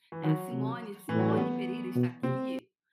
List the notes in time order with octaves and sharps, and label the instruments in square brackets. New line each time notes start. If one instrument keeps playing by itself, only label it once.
[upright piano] E3
[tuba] D#3 [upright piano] F#3
[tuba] C3
[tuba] A2 [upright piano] E3
[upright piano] F#3
G3
A3
B3
[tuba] B2
[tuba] C3 [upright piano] C4